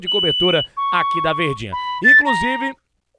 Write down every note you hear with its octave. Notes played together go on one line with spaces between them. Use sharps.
F#7
C#6
B5
A6
A#5